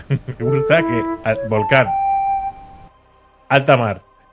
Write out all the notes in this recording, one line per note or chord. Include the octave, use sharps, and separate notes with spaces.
A4
E4
C#5
A5
G5